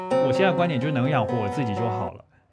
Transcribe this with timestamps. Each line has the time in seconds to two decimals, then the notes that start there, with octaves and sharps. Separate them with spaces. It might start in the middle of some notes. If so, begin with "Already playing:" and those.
Already playing: F#3
0.10 C#3 C4
0.35 F#3
0.58 C#3
0.82 F3
1.05 C3
1.29 F#3 B3
1.52 B2
1.77 F#3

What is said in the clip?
我现在观点就是能养活我自己就好了，